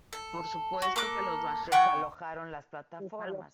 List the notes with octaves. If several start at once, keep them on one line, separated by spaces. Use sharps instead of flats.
A4
F#4
A#3 A4 D6 F#6
F#5 G5 C#6